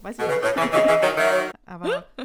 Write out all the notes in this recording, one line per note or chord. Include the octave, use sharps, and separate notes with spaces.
B2 A4
C#3 B4
A2 C#5
C#3 E3
C#3 E3 D#5
C#3 E3
D#3 F#3
D#3 F#3 E5
C#5